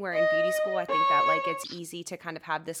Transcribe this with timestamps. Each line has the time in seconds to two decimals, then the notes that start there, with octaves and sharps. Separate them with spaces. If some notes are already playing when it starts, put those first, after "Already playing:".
0.13 D#5
0.89 C#5